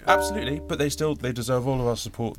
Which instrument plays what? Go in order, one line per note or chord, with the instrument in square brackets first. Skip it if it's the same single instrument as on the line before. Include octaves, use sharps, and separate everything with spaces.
[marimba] D2 G4 D5 A#5 E6 F#6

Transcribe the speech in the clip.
Absolutely, but they still they deserve all of our support.